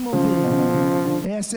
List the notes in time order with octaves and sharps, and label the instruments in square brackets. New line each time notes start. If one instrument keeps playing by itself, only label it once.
[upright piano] C#3 [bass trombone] F3
[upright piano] B2
C#3
B2
C#3
D3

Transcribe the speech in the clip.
mover, essa